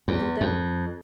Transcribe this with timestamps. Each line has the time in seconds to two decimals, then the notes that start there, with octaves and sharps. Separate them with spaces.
0.08 E2
0.41 F2